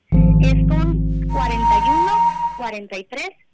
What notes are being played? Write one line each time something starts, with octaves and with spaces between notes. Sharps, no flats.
G#1 D#3 F3 C4
A#5